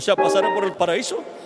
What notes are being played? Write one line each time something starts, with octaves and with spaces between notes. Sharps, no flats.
D#4 G4 A#4 C#5 G#5
A#5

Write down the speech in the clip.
sea, pasará por el paraíso